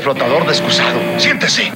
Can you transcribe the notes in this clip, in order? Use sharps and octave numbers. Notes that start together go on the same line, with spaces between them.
F3 D4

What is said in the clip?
flotador descusado. Siéntese.